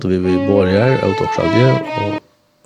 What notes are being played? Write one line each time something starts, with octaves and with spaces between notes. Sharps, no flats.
C#4
A4
E4
D#4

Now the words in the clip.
vi vi bor her, og og aldri, og